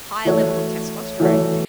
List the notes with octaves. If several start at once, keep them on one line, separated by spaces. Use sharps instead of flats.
E3 A3 F#4 C#5
E3 A3 F#4 C#5